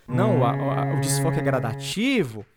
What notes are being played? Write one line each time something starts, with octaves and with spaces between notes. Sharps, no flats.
B2
C#3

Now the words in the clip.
Não, a, a, o desfoque é gradativo.